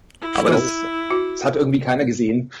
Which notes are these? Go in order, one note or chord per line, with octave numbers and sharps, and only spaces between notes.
E4
F#4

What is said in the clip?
Aber das, ist, das hat irgendwie keiner gesehen.